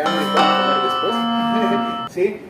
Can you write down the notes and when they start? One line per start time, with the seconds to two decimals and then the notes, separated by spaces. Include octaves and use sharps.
0.06 G3 C4 E6 F6 A6
0.37 C4 F#4 D6 E6
1.07 A#3